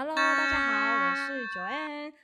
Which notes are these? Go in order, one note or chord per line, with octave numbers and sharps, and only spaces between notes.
C#4 C#6 G6 A6